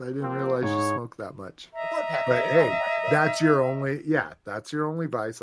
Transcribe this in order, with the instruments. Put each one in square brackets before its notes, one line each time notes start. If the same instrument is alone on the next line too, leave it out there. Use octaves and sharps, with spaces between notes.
[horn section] F3 A#3 C4
[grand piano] G#2 [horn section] E4 G#4 C#5
[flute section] D#5 E5 A#5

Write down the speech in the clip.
I didn't realize you smoked that much. About a pack But day. hey, a pack a day. That's your only, yeah, that's your only vice.